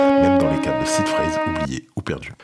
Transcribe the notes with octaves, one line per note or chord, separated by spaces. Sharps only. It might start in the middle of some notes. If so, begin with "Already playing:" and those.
Already playing: C#4
D#4